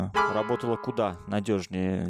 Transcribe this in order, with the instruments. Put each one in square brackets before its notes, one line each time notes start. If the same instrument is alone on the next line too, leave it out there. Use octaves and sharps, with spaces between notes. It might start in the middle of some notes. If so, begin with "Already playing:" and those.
[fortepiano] G#3 A4 G#5 B5 D6 F6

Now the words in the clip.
работала куда надежнее.